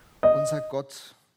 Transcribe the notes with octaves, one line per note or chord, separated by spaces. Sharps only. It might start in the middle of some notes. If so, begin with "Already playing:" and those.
D#5